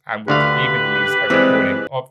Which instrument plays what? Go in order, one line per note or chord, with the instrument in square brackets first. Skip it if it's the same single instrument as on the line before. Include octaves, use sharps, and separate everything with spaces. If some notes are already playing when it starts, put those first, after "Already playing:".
[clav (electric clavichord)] D2 D3 F5 [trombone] G4 [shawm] B4
[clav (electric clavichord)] E3 G3 G#3 [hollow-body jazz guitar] C4